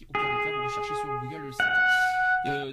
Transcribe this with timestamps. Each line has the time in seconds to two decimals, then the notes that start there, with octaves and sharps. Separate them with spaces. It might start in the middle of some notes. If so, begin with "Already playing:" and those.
0.15 G#4
1.60 F#5